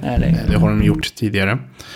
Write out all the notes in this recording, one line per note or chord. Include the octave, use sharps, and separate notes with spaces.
E3
E3
D#3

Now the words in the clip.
Nej, längre. Eh, Det har de gjort tidigare.